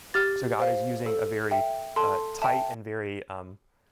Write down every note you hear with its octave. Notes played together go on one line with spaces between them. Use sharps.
G4 F6 A6
C5 F5
A4
E5 G5
A4 A5 C6
E5 G5 A5